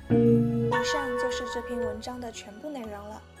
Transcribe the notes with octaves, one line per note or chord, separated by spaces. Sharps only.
B2 D3 A#3
B4 A#5 C#6 F#6 A6